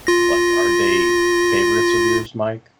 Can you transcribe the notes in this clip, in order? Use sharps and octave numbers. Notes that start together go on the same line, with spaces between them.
F4 A#6